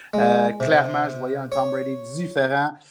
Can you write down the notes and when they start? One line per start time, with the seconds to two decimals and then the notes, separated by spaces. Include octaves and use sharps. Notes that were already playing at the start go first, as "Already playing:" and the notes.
0.14 G#3
0.60 C3
1.52 C#5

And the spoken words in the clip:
Euh, clairement, je voyais un Tom Brady différent